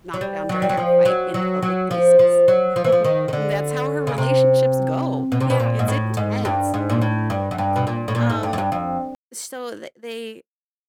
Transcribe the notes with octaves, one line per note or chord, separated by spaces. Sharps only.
F#3
G3
F#3
G3
F#3
F3
F#3
F#3
F#3
F3
F3
F#3
F3
E3
F3
D#3
D#3
D3
C#3
C3
B2
C3
B2
A#2
G#2
A2
G#2
G2
G#2
A#2
A2
G2
F#2
G2
B2
A#2
A2
A#2
G#2
G2
F#2
G2
F2